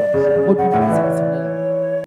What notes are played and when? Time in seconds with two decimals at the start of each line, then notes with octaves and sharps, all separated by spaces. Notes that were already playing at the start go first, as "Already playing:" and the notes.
Already playing: D5
0.14 C#3
0.36 C#3
0.58 C#3 F#5
0.71 A2 F#5
0.81 E5
0.89 E3 D5
1.04 C#5
1.19 D5
1.34 C#5